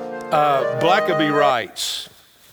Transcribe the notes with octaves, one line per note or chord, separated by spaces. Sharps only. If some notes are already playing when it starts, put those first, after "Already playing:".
Already playing: D3 F3 A#3
C5
D#3 G#3 C#5
D5
D5
D#5
D#5
G#3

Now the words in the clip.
Uh, Blackaby writes,